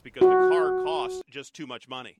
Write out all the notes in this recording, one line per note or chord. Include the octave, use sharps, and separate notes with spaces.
F#4